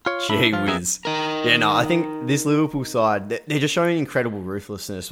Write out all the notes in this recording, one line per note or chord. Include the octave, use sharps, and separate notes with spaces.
F4 C#5
D4 E4 B5
F3 F4
F2 B3 G#4 A#4 E5
D#4 A#4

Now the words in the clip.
Gee whiz. Yeah, no, I think this Liverpool side, they- they're just showing incredible ruthlessness.